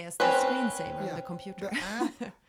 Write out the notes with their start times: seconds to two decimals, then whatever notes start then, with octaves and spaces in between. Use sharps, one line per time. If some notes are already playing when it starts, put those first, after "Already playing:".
0.20 C4 C#4 B4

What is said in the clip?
as the screensaver on the computer. The app